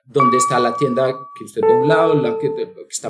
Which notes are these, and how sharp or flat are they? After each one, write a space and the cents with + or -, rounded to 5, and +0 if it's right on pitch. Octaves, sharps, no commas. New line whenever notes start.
D6 -45
A4 +15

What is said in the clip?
dónde está la tienda que usted ve a un lado, la que, que, está